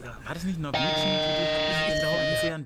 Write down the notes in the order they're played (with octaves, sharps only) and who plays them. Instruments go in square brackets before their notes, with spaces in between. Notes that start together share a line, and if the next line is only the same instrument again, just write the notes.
[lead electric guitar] D#5 G5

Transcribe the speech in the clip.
Nein, das, war das nicht Norwegian, die die hatten mit ich den glaube, Fernsehern, ja.